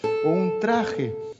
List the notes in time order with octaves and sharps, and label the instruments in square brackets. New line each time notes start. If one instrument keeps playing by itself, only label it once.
[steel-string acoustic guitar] A4